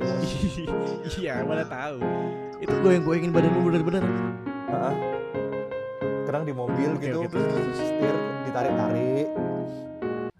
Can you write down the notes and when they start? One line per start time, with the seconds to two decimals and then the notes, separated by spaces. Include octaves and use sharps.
0.01 C3 F#3 C5
0.67 C#3 F3 G#3 A#4
1.34 A#2 F3 G#3
2.01 C3 F3 G#3 G#4
2.68 C#3 G#3 F#4
3.34 C3 F#3 G#4
4.01 A#2 F#3 F#4
4.46 C#4
4.68 C3 D#3 F#3 F4
4.90 G#4
5.02 C5
5.12 A#4
5.34 C#3 G#3 C5
5.52 C5
5.71 C5
6.01 C#3 G#3 C5
6.67 C#3 F3 G#3
7.35 C3 D#3 G#3 A#4
7.57 F#4
7.79 D#4
8.01 C#3 G#3 C#4
8.61 F4
8.68 A#2 F#3 D#4
9.35 C3 F3 G#3
10.02 A#2 G#3 F#4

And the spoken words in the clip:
emosi iya, mana tahu. Itu goyang-goyangin badanmu bener-beneran. Heeh. Kadang di mobil Oke, gitu oke. Terus terus terus. setir ditarik-tarik